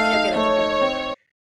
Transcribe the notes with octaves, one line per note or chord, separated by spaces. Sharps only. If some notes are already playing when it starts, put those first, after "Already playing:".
Already playing: A3 D#4 F5
D#4
A3 C#5
D#4
C4